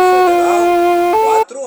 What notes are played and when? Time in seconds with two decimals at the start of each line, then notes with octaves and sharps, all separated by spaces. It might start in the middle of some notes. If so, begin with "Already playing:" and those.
Already playing: F#4
0.27 F4
1.13 A4